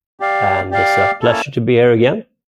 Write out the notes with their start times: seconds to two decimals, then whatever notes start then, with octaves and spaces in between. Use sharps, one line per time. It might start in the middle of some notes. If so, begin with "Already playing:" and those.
0.20 G4 D5 F5
0.71 G4 D5 F5
1.21 A#3 C#4 E4 A4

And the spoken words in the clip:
And it's a pleasure to be here again,